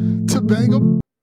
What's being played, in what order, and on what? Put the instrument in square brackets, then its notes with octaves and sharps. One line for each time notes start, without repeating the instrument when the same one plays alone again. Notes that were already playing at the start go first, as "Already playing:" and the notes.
Already playing: [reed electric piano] A2 F3 A3
G#3
A3
B2 B3
G#3
C#3 F3 A3